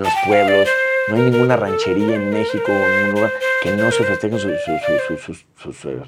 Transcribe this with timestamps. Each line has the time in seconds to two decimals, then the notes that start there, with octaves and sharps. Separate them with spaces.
0.05 A5
0.15 G5
0.32 F5
0.48 D5
0.66 C5
1.16 A#4
1.32 A#4
1.49 A#4
1.66 A4
1.82 A#4
1.99 A#4
2.09 D5
2.16 C5
2.32 A#4
2.49 C5
2.58 A#4
2.66 C5
3.16 C5
3.41 C5
3.66 C5
3.78 C5
3.91 A#4
4.03 C5
4.32 C5
4.49 D5
4.66 F5
4.82 D5
4.99 C5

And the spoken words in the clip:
los pueblos. No hay ninguna ranchería en México o en un lugar que no se festejen sus, sus- sus-